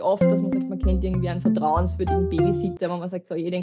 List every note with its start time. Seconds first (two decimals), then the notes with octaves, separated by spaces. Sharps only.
0.21 F3 C4 C5
0.53 C4
0.83 C2
1.14 C3
1.45 A3
1.77 E2
2.07 E2 G4 G5
2.38 D3 F4 F5